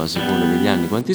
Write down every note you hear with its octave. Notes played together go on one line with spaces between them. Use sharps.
G3 B3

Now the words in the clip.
a seconda degli anni quanti